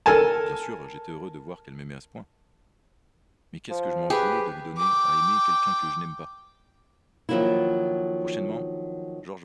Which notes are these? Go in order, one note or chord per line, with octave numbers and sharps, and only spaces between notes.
A4 A#4 G#5 A5
F3
G4 G#4 B4
G5 D6
D#3 F3 F#3 A#3 D4 E4